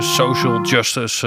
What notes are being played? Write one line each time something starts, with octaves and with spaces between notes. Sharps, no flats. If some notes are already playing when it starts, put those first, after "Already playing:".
Already playing: D#3 F4
D#3
F#3